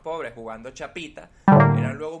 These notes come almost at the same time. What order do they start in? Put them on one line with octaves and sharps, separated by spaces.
G3 D3 A2 A#3